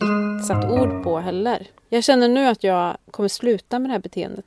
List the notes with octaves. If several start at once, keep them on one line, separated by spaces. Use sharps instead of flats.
G#3
G#2
F#2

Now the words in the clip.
riktigt satt ord på heller. Jag känner nu att jag kommer sluta med det här beteendet.